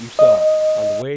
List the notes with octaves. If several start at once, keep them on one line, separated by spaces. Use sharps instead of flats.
D#5